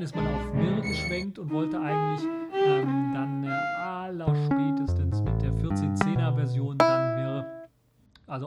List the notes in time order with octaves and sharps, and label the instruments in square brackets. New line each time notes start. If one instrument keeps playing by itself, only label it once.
[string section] B1 G#3 D4
A2 C3 E3 G3 G#3
D#2 C#7
[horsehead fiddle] D#4
G#4
E4
G4
C#4
F5
[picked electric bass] D3
C#4
F2
G#2
A1
G2
G3
B2
[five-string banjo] E4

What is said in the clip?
ist man auf Mirre geschwenkt und wollte eigentlich ähm, dann äh, aller spätestens mit der 14.10er Version dann Mirre, also